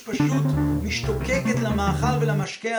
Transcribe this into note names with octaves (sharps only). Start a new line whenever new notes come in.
C4
D3 D4
C4
D3
C4
D#2 D4
A#2
A#2
C2
C3 D#3
F3
C3
A3
C3 A#3
D#2 A3
D3 F3
D3 A3